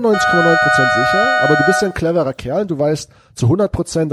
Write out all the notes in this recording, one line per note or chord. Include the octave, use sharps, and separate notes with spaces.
D#5 F#5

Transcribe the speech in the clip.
99,9 Prozent sicher, aber du bist ja ein cleverer Kerl, du weißt zu 100 Prozent,